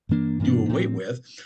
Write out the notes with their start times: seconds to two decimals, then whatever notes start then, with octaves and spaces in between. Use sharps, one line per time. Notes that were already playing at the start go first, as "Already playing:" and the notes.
0.09 G2 E3 A#3 D4
0.39 G2 E3 A#3 D4
0.69 A2 F3 C4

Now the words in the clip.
do away with?